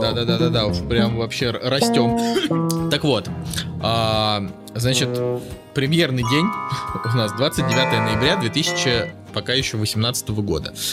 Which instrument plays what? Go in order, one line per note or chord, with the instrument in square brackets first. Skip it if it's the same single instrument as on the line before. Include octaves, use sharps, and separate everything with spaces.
[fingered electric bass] G1
F3
E3
A#1
F2
C#2
G#3
D#1
[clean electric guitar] A#3
E3
[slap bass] F1 F2 E3
[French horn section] B2
[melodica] F4 G#4 [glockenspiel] B5 D6 C#7
[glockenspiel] F#6
[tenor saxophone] C3 [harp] E3 [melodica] G4
[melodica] D4 A4 A#4 [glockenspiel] B6 D7 D#7
[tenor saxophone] F3 [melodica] C#4 [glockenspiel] B6 F#7